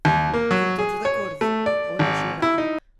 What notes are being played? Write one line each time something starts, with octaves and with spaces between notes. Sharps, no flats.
D#2
A#3
F#3
G#4
C#5
A3
D5
G#1
E4
D#4